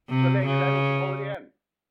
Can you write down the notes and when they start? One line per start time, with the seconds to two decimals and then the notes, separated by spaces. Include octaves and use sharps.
0.09 C3
0.45 C#3